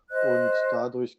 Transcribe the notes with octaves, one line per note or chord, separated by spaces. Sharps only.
C5 D#5 F#6